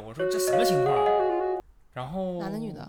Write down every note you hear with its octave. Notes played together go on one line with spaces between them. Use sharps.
F#4 C#5
D#5
C#5 F5
G#4 F#5
G#5
D#5 F#5
F#4
F4
F#4